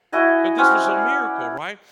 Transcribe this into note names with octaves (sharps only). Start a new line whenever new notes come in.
E4 F#4 D#5 G#5
C4 C#4 F#4
C#4 D5